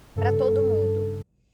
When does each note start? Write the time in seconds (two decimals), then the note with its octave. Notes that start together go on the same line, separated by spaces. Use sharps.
0.16 G2 C#3 A4